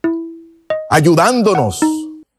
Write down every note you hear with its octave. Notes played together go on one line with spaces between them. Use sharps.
E4
D#5
F#5
D#4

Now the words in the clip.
ayudándonos,